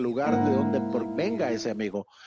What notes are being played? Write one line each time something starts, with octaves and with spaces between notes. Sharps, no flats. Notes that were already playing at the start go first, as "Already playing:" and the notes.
G#2 A#3 E4 F#5